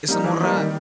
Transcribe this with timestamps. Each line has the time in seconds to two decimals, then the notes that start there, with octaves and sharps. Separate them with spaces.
0.08 G3 A#3 D#4
0.24 E3
0.40 G3 A#3 D#4
0.57 D#3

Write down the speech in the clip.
esa morra